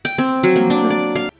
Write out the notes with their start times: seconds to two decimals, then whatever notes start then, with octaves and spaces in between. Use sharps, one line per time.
0.05 G5
0.18 C4
0.43 F#3
0.56 A#3
0.70 D4
0.90 D5
1.15 F5